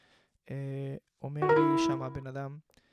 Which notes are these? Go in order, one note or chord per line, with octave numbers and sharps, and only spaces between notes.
F#4
A#4
E4